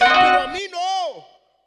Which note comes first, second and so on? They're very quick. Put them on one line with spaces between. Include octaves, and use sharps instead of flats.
F#5 C4 D#5 F#4